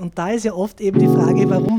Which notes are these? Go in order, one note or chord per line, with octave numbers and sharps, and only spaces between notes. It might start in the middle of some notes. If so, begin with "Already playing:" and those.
C3 D#3 A#3 C#4 F#4 G#4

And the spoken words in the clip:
Und da ist ja oft eben die Frage, warum